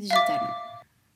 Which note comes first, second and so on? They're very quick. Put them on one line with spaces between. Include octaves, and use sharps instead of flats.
F5 E5 D6